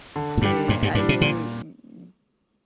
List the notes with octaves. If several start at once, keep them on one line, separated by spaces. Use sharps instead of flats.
D3
A#2
G2 G3 D4 G4
G2 A#2
G2
G2 G3 D4
C3
A#2 D3